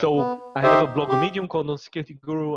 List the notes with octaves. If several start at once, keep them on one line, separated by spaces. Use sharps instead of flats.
B3
D#4 G4 C5 E5
G4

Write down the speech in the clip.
So I have a blog on Medium called Non Security Guru.